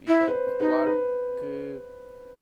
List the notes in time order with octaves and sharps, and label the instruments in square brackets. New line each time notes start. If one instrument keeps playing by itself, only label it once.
[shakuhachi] E4
[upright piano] C5
B4
C5
C5
[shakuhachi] D#4 [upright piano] B4
[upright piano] B4